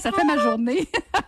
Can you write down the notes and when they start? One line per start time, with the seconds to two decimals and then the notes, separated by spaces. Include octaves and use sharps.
0.12 G4
0.20 G#5
0.28 C6
0.36 D5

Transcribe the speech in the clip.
Ça fait ma journée.